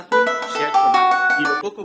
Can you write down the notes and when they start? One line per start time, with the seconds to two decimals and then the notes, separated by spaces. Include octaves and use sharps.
0.12 B4
0.27 E5
0.42 E5
0.55 A4
0.74 G4
0.94 F#4
1.11 F#5
1.30 F#5
1.45 D5